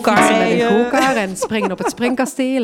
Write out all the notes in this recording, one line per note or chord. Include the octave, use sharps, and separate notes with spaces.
A3 D4 D#4 F#4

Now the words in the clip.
fietsen met een en springen op het springkasteel.